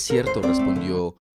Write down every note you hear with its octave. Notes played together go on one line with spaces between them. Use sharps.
D3 A#4
D2 C5
C4 D5
A3
D3